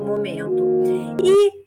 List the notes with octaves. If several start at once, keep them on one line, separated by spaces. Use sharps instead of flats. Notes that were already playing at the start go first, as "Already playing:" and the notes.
Already playing: F2 C#3 G#3 G#4
F2 D#3 A#3 F#4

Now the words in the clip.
momento. E